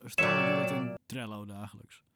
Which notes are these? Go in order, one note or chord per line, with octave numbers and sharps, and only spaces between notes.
A#2 F#3 C#5 D5 E5 G5 E7